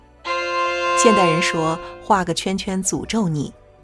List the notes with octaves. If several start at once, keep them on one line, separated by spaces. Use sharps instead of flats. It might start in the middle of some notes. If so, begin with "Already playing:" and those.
F4 C5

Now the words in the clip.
现代人说画个圈圈诅咒你，